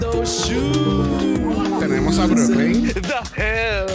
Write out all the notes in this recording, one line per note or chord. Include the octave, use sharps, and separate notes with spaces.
A#2 F4 A4
F3 F4 A4
G4 A#4
C3
D#4 G4
G3 G4 A#4
F4 A4
G3 D4 F4
D#4 G4
A#2 F4
D#4
D4
A#2 C4 D#4
G3 A4
G4
G3 F4
D#4
A#2 A#3 D4
F3